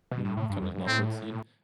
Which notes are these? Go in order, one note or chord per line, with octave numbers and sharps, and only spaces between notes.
B2
A2
A2
G2
F2
G2
A2 C4